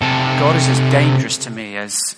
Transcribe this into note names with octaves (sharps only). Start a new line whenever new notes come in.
C3 A4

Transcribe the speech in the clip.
God is as dangerous to me as,